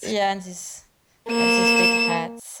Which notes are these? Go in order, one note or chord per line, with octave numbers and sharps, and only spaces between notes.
A#3 E7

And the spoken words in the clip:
yeah, and these, and these big hats.